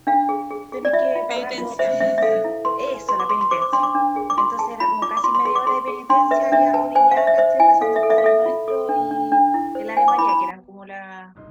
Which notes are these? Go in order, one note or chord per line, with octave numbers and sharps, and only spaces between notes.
D4 F5
G#4
G#4
G#4
D5
F4 E5
F4
B4
F4
C5 E5
C5 E5
E5
A4 F5
E4
B4 C6
B4
B4 C6
D6
B4 C6
C6
C5 D6
D6
D4 C6
D6
D4
G#4
D6
F4 C6
G#4 A5
F4 B5
F4 D6
D6
F4 C6
C6
G#4 C6
D6
G#4 C6
G#4
D4 C6
B4 E5
D4 E5
B4 A5
C5 G#5
F5
C5 E5
E5
C5 E5
E4 G#5
A4 F5
E5
A4
E5
F5
A4 E5
F4
A4
D4
D4
D4
E4
C5
C5 G#5
D6
E4 B5
B5